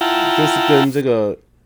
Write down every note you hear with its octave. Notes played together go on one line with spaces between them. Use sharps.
E4 F4 F#5 G5 A5 A#5